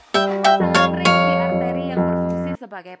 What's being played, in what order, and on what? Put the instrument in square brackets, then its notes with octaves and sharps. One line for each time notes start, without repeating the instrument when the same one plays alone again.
[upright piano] G3 [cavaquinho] E5 G5
[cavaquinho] E5 G5
[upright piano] F2
[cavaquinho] C#5 F5
[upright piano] F2 [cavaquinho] C#5 F5
[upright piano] F2
F2